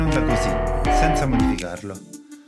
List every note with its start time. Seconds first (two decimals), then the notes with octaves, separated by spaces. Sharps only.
0.05 D#3 D#4 A#4
0.29 C#3 F#4 A#4 B4 E5
0.85 D4 F4 G4 D5 D#5 F#5
1.33 C4 E4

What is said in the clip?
onda così, senza modificarlo.